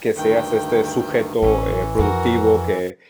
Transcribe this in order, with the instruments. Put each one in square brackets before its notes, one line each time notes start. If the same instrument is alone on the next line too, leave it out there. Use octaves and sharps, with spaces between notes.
[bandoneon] D2 G2 D#3 [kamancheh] G5
[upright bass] A1 [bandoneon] E3 [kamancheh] C#4
[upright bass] F2 [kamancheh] F#4 A#4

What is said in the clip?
que seas este sujeto eh, productivo que,